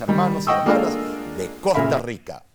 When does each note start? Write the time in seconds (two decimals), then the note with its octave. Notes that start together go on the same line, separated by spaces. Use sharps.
0.08 D#3 G3
0.47 D#5 F#5 G5 C#6 D#6 E6
0.66 G#3 A#3 D4 F4 A4 A#4
1.74 A#2 C#3 A#4 E5 B5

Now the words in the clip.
hermanos y hermanas de Costa Rica.